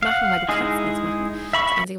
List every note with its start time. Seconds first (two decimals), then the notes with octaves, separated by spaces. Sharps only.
0.03 F5 F#5
0.49 G#3 D#4 E4 G#4
1.53 E5 B5 C#6